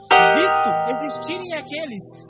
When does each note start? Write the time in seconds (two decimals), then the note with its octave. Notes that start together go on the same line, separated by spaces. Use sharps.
0.11 G4 A#4 D#5 F#5